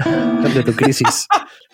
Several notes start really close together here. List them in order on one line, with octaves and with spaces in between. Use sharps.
E4 D#3 B3 A#3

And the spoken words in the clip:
de tu crisis